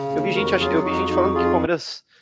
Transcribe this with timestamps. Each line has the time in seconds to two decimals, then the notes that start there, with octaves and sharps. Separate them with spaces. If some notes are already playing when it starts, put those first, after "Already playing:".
Already playing: C#3
0.11 D#2
0.35 F2 F#4 A#4
0.60 F#3 F4 G#4
0.85 F2 D#4 F#4
1.09 F2 D#4 F#4
1.35 F2 F4 G#4